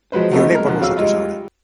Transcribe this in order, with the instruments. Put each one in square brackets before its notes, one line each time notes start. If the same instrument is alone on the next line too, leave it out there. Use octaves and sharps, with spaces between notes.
[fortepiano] F3 F#3 G#3 B4 C5
F3 F#3 A3 B3 D#4
G#3 A#4
D3 F3 F#6
C#3 F#3 F5 E6
G3 G#3 D#4 F4